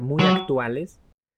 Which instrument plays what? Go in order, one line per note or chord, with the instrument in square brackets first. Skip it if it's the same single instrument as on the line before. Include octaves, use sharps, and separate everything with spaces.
[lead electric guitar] F#3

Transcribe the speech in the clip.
muy actuales